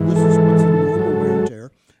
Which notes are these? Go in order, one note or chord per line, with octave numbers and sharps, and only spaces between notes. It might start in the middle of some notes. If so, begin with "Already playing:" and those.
Already playing: G#2 E3
A4
G#2 F#3